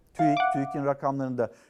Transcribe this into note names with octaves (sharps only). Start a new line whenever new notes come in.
E5 F5
F#5 D6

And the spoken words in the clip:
TÜİK, TÜİK'in rakamlarında